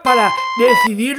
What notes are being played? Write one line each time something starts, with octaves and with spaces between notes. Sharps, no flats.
C6
C6
B5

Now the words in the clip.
para decidir